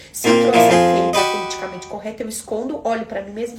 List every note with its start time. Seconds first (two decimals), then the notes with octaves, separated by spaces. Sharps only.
0.24 A#2 A#3 C4
0.53 A#2 E3 F3
0.69 F2 F3 C4 G#4
1.13 F#4 G4 B4 D#5